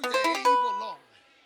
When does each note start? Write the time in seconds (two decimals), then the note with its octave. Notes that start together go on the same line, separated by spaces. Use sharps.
0.04 B3
0.14 C5
0.24 E4
0.35 G4
0.45 B4